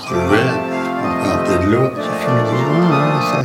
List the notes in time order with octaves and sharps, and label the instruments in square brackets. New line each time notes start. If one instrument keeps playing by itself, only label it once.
[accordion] D#6
C3 F3 A3 D6
G5
A5
F5
D5
D#5
A#2 F3 A3 D4 D5
D#5
D5
D6
C6
A#5
C6
D#6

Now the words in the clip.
relevait, on partait de l'autre. J'ai fumé des joints, hein, ça,